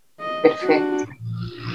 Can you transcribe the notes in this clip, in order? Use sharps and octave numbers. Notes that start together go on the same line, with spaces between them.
D#5
D4 F#4